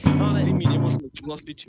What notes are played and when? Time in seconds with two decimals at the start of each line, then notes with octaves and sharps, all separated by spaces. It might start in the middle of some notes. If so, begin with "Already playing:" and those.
0.05 F#2 D3 B3 C#4
0.64 A2 C#3